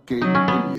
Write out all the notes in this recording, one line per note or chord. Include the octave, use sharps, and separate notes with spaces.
F#3 D#4
C#4
B3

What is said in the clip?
quem ele